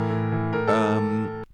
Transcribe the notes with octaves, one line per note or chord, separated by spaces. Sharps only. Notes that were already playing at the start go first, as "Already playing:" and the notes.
Already playing: A2 E3 A#4
A2
E3
A2 A#4
A4